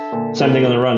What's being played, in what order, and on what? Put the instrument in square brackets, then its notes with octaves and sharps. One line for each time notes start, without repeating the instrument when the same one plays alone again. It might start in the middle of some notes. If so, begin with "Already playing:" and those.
Already playing: [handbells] D4 A4 E5 A5
[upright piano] A#2 D3
[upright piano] A#2 D3 [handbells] E4 G4 A#4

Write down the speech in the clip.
Same thing on the run.